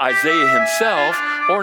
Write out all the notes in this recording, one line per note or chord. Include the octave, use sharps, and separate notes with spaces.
G4
E5
G#5
F4
D4
D6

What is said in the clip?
Isaiah himself, or